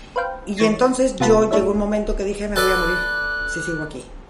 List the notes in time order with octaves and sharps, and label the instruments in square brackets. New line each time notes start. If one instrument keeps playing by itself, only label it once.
[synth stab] B4 C5 F5 G5
E3 C#5 A6 A#6 C7
C3 B3 F4 A5 B5
A3 D4 E4 C#5 E5
[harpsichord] A4 B4 D5 [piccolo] F#6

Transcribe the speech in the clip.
Y entonces yo llegó un momento que dije, me voy a morir si sigo aquí